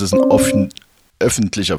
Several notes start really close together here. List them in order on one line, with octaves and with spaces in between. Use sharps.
C5 C4 D5 C#4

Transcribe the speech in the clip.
ist ein offen, öffentlicher